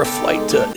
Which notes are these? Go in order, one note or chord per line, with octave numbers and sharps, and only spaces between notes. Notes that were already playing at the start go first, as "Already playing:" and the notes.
B3 G4 A4
D#4
G#3
A#3 G4 A4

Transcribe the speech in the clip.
a flight to